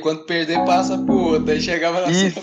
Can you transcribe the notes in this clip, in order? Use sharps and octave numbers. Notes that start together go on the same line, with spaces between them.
C2 C#5 F#5 G#5
E1 A#3 C4 C#4